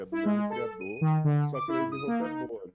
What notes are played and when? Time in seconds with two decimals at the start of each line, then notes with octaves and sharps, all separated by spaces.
0.12 E4
0.25 G#3
0.50 A4
0.81 D#7
1.01 D#3
1.24 D3
1.54 D6
1.68 E4
1.92 D#6
2.07 A#3
2.20 D#4